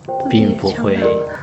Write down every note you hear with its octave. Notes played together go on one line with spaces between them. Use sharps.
A#2 G4 C5 G5
C3
A#2
C3
F3
D#3
D3
D#3 G4 A#4 D5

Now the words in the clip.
并不会